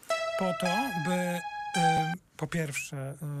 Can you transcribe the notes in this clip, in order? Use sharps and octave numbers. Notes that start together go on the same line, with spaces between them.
E5
G#5
G5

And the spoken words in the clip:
po to, by y, po pierwsze,